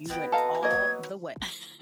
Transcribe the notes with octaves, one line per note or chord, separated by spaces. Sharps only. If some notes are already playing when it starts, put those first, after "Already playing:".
B2 G5
A4 D#5 F5 A#5
F#3 A#3 D#5 G#6